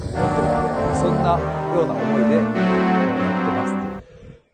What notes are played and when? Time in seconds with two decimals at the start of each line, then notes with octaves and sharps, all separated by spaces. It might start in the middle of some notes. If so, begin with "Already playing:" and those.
0.13 D#3 F#3 A#3 D4
0.72 D#2 D3 A3 C4
1.32 C3 D#3 G3
1.93 A#2 A3 D4
2.54 A2 F#3 A3 C4 F#4
3.14 G2 F#3 C4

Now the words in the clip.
思ってるので、まあ、そんなような思いで、えー、やってますっていう